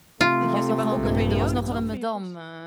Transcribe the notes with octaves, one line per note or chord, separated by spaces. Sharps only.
C3 A3 F4
A#1 G2